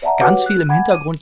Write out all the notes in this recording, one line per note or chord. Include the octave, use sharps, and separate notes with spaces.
C5 D5 E5 F#5 A5 A#5
F#4 G4 B4 C#5 F#5 D6
F#6
F#5 G#5 B5 D6 G#6
D6 D#7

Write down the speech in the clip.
ganz viel im Hintergrund.